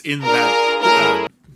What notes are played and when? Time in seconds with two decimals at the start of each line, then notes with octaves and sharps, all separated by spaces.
0.23 D4 F4 G#4 A#4
0.81 A3 C#4 E4 G#4 A#4